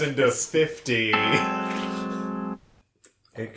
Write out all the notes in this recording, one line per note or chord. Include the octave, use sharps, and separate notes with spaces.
F#3 G#3 C4 A4